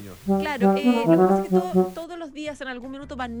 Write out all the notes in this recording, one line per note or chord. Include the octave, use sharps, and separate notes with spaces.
G3
G3
B3
A#3
E3
F#3
G3
F#3
F#3